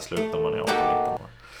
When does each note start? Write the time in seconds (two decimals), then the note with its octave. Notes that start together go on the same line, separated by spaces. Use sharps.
0.16 A3
0.67 A#3 D#4 F#4 G4 A4